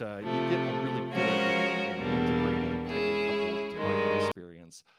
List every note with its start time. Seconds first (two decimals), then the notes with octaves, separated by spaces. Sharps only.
0.23 C3 F3 A3
1.11 F3 G#3 C#4 F#4 A#4
1.99 E2 B2 G3 A#3 D4
2.87 G#3 C#4 E4 G#4
3.76 G2 D#3 G#3